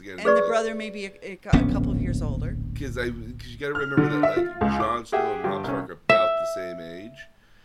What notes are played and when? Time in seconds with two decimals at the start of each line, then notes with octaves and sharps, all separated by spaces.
0.25 G#4 B4 D5 C#6
1.53 D1 A#1 B3 C#4
3.75 F6
3.97 D3
4.23 E5
4.37 F4
4.61 C#2
4.80 D6
5.12 G4 G#4 E5 F#5 G5
5.44 G2 D3 G4
5.64 C2 C#4
6.09 E5